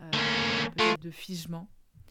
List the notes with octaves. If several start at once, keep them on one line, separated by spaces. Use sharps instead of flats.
D3 A3 A#3 C#4
G#3 A3 F4